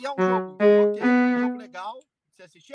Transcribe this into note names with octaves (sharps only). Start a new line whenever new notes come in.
F#3
G#3
B3